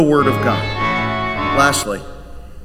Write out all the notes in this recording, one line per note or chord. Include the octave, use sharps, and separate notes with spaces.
G#2 G#3 C#4 G#4
A4
A2 E3 A3 C#4 F#4
F#2 D3 G#3 F#4